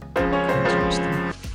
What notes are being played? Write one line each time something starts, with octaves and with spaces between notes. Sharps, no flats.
C#2 C#3 F3 C4 C5
C#4 C#5
C4 C5
C#2 C#3 F3 C4 C5